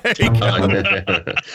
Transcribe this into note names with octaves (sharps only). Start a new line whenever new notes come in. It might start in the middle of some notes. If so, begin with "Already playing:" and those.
A#2
G2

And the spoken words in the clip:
go.